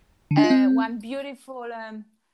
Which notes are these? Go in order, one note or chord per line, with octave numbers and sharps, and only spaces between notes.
D3
D4
F4
C4